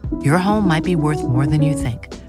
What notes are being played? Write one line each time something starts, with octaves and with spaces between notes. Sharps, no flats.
E2 E4
E2 F#4
E3 E4
E3 E4
D#4
E3 C#4
E4
E3
F#4
D#3 E4
D#4
D#3
D#4
D#3 C#4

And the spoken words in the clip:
Your home might be worth more than you think.